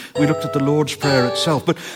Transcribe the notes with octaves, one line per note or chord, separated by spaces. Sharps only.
G2 C3 G#4 B4 E5 G5 A#5
G4 A4 D5 G#5